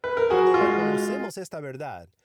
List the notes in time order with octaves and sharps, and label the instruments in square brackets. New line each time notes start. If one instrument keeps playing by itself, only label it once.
[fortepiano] B4
A#4
[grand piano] F#4 [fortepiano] G#4
[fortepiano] F4
[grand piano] G#3